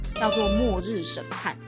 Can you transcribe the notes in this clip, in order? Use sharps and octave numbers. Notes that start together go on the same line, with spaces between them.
D#5
D5
A5
D5